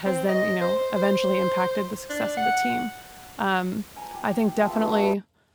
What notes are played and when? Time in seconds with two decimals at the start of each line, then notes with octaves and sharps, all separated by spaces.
0.06 C4
0.29 D#5
0.61 C5
0.96 C5
2.10 D4
2.37 F#5
3.96 G#5 A#5
4.14 G4
4.61 A#2 G#3 E5 A5
4.73 G2 F#3
4.96 B3